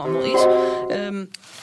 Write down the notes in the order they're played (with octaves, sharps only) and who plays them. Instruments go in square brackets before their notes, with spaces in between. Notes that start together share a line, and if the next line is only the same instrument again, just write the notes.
[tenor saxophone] C3
[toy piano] F#4 F#5 [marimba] C5 D#5